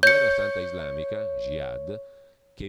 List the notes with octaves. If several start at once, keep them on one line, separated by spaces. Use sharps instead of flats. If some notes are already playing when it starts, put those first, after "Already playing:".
C#5 G6 C#7